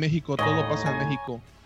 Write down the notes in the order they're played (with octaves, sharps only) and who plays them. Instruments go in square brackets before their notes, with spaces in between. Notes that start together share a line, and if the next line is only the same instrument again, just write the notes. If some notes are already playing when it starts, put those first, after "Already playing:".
[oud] D#2 A2 [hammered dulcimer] C#5 G#5 A#5 [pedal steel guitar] D#5
[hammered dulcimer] G#5